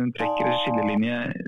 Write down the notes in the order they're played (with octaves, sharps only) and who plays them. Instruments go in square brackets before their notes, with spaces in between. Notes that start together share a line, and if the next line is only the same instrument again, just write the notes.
[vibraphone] D#4 D5 F5 G#5 A5 C6